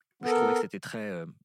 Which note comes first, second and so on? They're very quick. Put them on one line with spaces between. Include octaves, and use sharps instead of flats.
B3 A4 A#4